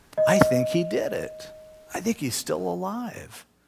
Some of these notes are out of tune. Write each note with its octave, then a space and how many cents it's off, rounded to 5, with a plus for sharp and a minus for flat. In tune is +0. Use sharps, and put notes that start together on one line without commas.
D#5 +5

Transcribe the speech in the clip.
I think he did it. I think he's still alive.